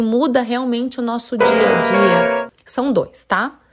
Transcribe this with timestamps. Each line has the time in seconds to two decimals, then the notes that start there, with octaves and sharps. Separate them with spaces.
1.40 F#2 C3 G#3 A#3 B4
1.93 C#5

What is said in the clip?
muda realmente o nosso dia a dia são dois, tá?